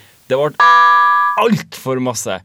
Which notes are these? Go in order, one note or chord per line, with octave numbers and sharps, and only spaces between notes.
B5 D6 G#6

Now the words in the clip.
Det ble altfor masse.